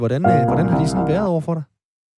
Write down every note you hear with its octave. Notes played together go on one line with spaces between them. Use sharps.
A#2 F5
C2
C2
C2